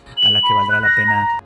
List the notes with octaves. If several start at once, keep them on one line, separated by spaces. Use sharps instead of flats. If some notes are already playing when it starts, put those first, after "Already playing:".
F#7
B5
F#6
A#6
A#5